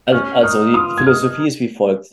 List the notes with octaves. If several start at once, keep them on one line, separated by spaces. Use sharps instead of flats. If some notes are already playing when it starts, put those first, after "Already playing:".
C#4 F6
D#4 F6
F4 D#6
G#6
D#4 F6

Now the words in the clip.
Also die Philosophie ist wie folgt.